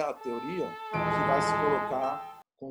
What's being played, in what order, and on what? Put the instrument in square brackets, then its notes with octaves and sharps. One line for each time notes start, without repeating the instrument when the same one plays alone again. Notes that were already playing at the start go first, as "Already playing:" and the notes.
[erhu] A4
[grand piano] D#1 A1 D7 [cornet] G#3
[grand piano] G5 E6